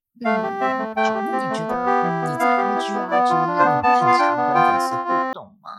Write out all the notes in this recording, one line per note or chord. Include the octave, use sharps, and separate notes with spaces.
A3 F5
G4
C4 E5
A3
A3 G5
G4
C4
A3
B3
G4
E4
B3
B3 F5
G4
E4
B3
B3 D5
F4
D4
C5
B3
B3 A5
F4
F5
D4 G5
B3
F4 G5
C4
F4
C4